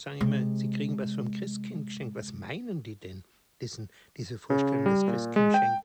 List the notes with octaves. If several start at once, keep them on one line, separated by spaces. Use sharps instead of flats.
C3 G#3
C#3
G3
A#2
G#3
G5